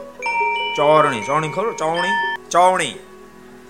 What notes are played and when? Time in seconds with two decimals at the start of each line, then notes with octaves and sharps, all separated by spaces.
0.22 A#5 D7
0.56 F#7
1.22 C#7
1.95 A#5 A6 G7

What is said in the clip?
ચોરણી ચોરણી ખબર, ચોવણી ચોવણી.